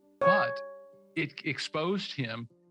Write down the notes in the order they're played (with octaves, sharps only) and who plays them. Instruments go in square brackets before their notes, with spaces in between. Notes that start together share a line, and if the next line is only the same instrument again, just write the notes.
[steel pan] C#5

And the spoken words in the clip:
but it exposed him